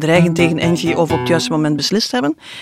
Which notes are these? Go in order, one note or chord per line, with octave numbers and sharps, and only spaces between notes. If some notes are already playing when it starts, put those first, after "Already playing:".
E3
C3
B2
C3
B2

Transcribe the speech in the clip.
dreigen tegen Engie of op het juiste moment beslist hebben.